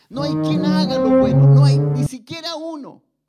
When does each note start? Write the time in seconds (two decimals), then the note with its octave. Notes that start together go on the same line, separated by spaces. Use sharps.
0.19 D#3
0.56 F#3
0.88 C4
1.30 C#3
1.75 D3